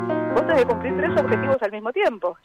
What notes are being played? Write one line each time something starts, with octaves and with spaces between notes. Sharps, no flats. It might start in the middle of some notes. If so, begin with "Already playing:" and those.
Already playing: A#2 F#3
D#4
C4
F2
F2
F#3
A2
A2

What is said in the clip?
vos tenés que cumplir tres objetivos al mismo tiempo.